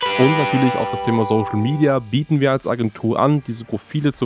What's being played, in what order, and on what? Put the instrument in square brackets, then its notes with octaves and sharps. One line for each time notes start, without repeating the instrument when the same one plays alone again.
[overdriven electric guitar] G4 B4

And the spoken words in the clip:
Und natürlich auch das Thema Social Media bieten wir als Agentur an, diese Profile zu